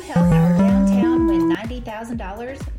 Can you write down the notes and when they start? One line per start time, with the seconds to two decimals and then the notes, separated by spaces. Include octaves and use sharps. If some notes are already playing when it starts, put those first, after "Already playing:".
0.16 F3
0.32 E3
0.45 F3
0.59 G3
1.03 E4